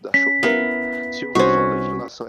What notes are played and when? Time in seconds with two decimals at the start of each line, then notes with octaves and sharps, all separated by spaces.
0.14 C#4 B6
0.43 B3 E4 A#4 F5
1.35 C2 C#4 D#4 F#4 C5